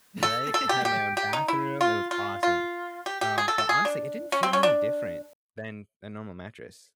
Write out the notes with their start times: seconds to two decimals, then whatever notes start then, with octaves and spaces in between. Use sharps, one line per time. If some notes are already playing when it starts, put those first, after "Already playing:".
0.23 A4
0.54 A4
0.69 G4
0.85 G4
1.17 G4
1.33 D#4
1.48 E4
1.81 F4
2.11 F4
2.43 F4
3.06 G4
3.21 G4
3.38 G#4
3.48 A4
3.58 A4
3.69 G#4
3.85 D4
4.32 C#4
4.43 C4
4.53 C#4
4.63 D4